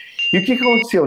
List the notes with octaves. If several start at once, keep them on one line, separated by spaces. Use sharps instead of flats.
F7
C#7